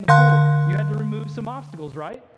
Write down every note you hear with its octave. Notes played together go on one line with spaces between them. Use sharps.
D3 F5 C6 F#6